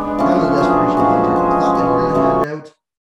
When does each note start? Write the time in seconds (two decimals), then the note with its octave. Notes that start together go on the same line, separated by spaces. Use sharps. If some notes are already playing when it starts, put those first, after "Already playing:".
Already playing: G#3 B3 D4
0.19 F3 A3 C#4
0.58 F#3 A3 D4 G#4
0.97 F3 G#3 C#4 F#4
1.36 G#3 C#4 G#4
1.75 B2 G#3 C#4
2.14 F#3 A3 C#4 F4